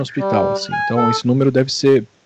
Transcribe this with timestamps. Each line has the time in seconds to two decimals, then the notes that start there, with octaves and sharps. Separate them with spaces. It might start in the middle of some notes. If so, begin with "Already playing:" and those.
0.19 G3
0.72 G#5
0.96 A4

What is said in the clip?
hospital, assim. Então esse número deve ser